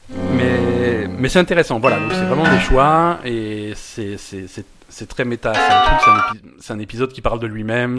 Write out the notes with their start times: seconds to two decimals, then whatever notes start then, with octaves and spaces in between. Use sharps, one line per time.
0.12 F#2 A3 C4
1.84 D#3 E7
2.10 F#3
2.44 B1 F#2 F#6 A6
5.54 B3 C#4 F4 A4
5.70 G4 F#5
5.86 D#4
5.98 F#4 D6
6.15 E6 F6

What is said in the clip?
Mais mais c'est intéressant. Voilà. Donc c'est vraiment des choix et c'est c'est c'est très méta. C'est un truc, c'est un, épisode qui parle de lui-même.